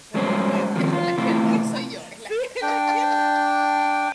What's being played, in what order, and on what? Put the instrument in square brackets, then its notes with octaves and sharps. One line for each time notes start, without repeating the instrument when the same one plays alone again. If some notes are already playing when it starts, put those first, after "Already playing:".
[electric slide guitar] G2 F#3 G#3 C#4 C5 C#5
C3 D#3 F3
F4
C3 E3 A3 E4 F4
[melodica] D4 G5